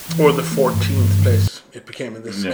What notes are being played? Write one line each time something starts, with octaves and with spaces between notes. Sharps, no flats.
E3
E3
A3
G2
G2
D#3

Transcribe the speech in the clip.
or the 14th place it became in this Yeah.